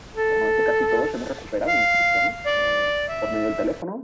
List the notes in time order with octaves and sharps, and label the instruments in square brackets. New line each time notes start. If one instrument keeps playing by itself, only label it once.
[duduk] A4
[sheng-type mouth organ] F5
D5
E5